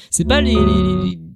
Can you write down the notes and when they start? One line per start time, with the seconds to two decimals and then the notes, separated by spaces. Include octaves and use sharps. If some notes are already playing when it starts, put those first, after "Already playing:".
0.18 D2
0.55 G1 F#3 D#6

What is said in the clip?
C'est pas les,